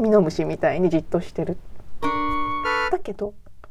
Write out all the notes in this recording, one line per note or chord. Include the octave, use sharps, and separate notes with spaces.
D4 A#4 C#6
A4 B4 F6